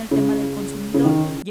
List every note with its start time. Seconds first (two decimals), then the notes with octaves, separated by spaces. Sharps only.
0.11 C#3
0.94 C#3
1.05 D#3